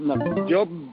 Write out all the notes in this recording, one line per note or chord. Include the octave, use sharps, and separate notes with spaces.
A#2
D4
F3
A2
G3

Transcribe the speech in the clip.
yo